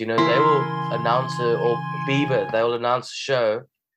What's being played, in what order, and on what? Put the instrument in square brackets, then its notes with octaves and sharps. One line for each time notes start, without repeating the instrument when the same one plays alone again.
[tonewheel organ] C#3 E3 [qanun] E4 A#4 [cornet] G#5 [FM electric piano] C6